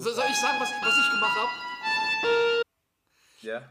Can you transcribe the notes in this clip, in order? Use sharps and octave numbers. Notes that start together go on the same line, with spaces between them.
G#5
F6
B5
A5
A#4